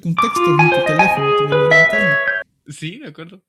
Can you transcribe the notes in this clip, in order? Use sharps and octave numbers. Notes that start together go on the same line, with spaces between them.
D6
F4
G#5
C5
D#5
G#5
G#4
B4
E5
C#5
G6